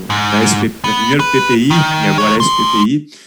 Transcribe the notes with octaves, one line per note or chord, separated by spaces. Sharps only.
G#2
B3
B4
D#3
D#3 C#5
A3 C6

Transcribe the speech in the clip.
para primeiro PPI e agora SPPI,